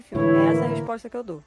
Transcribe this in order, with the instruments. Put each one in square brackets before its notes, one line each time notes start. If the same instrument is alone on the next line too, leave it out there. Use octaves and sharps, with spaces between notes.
[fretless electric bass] A2 D3 G#3 [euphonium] E3 [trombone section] E4 [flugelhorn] C#5
[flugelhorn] A#3